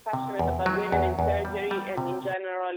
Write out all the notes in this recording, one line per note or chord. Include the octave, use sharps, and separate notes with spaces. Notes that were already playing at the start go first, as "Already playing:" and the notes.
C3
E2
F#3
E2
E2
G3
G3
C3